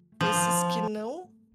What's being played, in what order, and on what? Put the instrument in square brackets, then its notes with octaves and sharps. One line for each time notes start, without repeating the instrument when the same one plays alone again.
[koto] F3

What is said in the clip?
esses que não